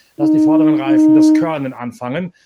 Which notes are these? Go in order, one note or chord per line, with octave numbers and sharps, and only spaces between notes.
D#4
D#4